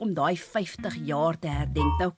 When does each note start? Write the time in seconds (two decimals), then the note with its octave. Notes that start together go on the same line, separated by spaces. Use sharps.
0.79 A#3
1.53 C2
1.77 D#2 G#4 A#5 C#6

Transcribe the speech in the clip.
om daai 50 jaar te herdenk. Nou